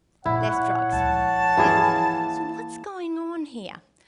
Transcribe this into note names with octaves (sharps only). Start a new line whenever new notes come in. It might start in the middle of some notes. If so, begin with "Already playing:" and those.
A#2 E4 C#5 F#5
D2 F3 A5
E3 A#3 G#4